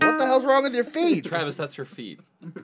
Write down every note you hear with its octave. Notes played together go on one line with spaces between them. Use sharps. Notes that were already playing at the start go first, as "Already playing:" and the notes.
D#4